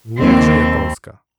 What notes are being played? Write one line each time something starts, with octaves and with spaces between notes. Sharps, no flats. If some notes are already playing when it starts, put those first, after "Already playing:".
D#2 C4